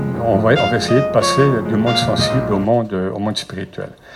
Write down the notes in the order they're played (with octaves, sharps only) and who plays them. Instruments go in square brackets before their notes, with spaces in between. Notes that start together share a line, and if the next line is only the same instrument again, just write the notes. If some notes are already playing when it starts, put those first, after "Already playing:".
Already playing: [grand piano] F#1 F2 F3 G#3
F2
F3
[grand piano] F#1 [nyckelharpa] F5
[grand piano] G#3
[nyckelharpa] D#5
[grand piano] F2
[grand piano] F3 [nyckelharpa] C#5
[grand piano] F#1
G#3
[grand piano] A#2 [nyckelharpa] F5
[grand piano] G#3
[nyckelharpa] D#5
[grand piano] B1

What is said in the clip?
on va, on va, essayer de passer du monde sensible au monde, au monde spirituel.